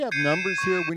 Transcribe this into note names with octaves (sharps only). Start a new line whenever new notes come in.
G6 G#6 C7 C#7 D#7
E7
C#6